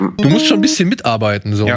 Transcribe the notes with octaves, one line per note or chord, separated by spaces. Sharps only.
G#3
C#4
D#4